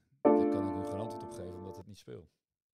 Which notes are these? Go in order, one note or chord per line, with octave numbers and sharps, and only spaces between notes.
A3 D4 F4 A4 D5